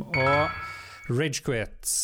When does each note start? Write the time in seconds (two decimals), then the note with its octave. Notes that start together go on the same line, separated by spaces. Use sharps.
0.14 C#7
0.20 G#6
0.26 E6
0.33 C#7